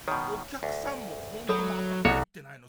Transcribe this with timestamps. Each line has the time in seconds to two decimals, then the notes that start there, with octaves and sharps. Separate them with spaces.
0.08 B2 D#3 C#5
0.63 D2
1.49 F#3 A4 C#5 B5
2.05 C2 F#4 A4 C#5